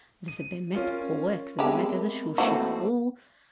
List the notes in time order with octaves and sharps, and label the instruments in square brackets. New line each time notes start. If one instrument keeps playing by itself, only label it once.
[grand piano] D#7
C#4 F4 A#4
[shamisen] G#3 G4 [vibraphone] B3 C4 A#4 [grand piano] E5
[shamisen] E3 F#4 [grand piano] A3 C4 [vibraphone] A#3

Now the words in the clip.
וזה באמת פורק, זה באמת איזשהו שחרור